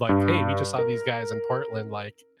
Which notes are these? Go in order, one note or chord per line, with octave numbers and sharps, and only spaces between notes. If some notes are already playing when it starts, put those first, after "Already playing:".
G2
A#4